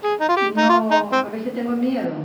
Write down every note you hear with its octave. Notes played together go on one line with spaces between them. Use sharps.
G#4
D#4
F4
G4
D#4
F4
D#4
C4